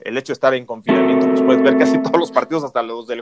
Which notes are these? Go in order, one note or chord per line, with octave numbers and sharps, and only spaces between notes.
A3 C4 F#4 A4 A#4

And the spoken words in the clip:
hecho de estar en confinamiento, pues puedes ver casi todos los partidos, hasta los del